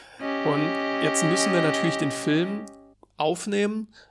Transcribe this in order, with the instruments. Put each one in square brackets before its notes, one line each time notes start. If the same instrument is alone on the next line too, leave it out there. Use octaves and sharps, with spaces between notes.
[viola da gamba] C#4 G4 D#5